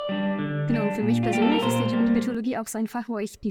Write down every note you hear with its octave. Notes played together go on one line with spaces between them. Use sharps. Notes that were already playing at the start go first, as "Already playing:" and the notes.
Already playing: D5
G3 D4
D3
G3 D4
A#2
F4
G3 A#3 G4
A4
A#4
A#2 C5
G3 A#3